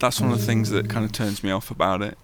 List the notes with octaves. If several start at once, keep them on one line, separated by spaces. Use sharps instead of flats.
A2 G3 G#3 E4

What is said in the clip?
That's one of the things that kind of turns me off about it.